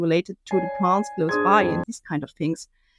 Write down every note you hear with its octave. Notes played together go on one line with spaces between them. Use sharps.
C#5 D5 G#5 C7
D4 G#4 C5 C6 D#6 G#6
F2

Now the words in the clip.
related to the plants close by and these kind of things.